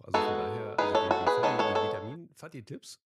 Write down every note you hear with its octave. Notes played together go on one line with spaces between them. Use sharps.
G#3 B3 D#4 F#4 A4
G#3 B3 D#4 G#4 B4
A4 C#5
F#4 A4
G#4 B4
G#3 B3 D#4 A4 C#5
A4 C#5
A4 C#5